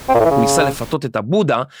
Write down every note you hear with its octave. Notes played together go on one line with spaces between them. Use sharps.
C4
A#2
A2
E3
C#3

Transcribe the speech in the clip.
הוא ניסה לפתות את הבודה